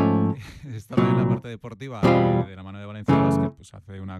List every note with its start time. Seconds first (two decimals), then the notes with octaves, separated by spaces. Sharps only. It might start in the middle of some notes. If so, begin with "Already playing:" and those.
Already playing: G#2 F3 A3 C#4
0.97 C2 A#2 F#3
2.03 E2 B2 G3 C4 F4
3.08 F#2 C#3 E3 A3